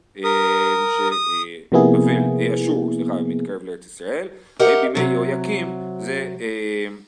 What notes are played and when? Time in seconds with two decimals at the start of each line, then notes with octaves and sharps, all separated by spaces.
0.24 A#4 D#6
1.11 D#6
1.72 C3 F3 A#3 B3 E4 G#4
4.59 G4 A#4 D#5 E5 F#5
4.95 C3 F#3